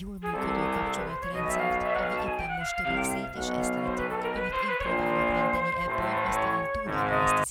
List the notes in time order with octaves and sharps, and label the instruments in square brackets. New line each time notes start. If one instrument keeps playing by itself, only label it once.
[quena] G#4
[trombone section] C2 C3 [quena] A4
[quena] G#4
A#4
A4
B4
C5
C#5
[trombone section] B1 B2 [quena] D#5
[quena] E5
F5
E5
F#5
F5
A5
G#5
G5
F#5
F5
[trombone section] C2 C3 [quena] F5
[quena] G5
F5
F5
[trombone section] B1 B2 [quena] F#5
[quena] F5
C5
B4
A4
A#4
B4
C5
B4
C#5
[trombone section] A#1 A#2 [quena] C5
[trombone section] A1 A2
[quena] C#5
[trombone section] G#1 G#2
[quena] D#5